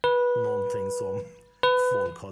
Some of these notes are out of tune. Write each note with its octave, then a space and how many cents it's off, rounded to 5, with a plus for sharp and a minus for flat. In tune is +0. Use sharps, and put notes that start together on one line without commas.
B4 -15
B4 +25